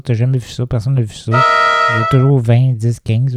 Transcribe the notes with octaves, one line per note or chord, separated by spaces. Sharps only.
A#4 D#5 E5